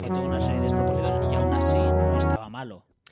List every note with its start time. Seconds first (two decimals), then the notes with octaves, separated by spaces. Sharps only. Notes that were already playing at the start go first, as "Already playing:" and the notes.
Already playing: F#2
0.08 F#3
0.24 E2
0.39 B2
0.55 E2
0.71 F#3
0.86 E2
1.03 B2
1.19 E2
1.34 F#3
1.50 C#4
1.66 D#3
1.82 E2
1.97 F#3
2.13 C#4